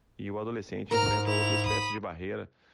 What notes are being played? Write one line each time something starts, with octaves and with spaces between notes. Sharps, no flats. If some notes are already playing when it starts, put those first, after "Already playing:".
G#2 A#4 A#5 F6
E4 F7
B5 D#6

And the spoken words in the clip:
E o adolescente enfrenta outra espécie de barreira,